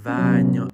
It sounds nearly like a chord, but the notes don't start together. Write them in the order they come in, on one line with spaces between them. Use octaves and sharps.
C#4 B3 F#3 C3